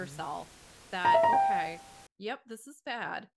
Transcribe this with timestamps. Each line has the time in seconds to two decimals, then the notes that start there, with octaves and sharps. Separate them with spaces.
1.05 A#5
1.14 E5
1.23 A#5
1.33 G5